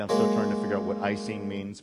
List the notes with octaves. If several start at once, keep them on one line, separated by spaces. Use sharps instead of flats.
F#3 G#3 A#3